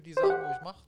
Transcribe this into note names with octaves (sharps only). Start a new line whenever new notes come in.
C5
G4
F#5